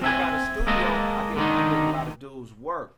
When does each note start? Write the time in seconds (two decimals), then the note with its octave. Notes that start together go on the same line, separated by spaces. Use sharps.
0.02 C4 E5 G#5
0.67 G#3 A#3 A4 D#5
1.36 D3 D#3 D#4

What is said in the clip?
I got a studio. I get I get a lot of dudes work.